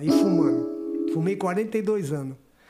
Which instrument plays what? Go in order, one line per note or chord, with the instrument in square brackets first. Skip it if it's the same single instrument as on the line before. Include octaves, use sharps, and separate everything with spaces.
[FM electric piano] C#4 D4 E4 G#4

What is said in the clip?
E fumando. Fumei 42 anos.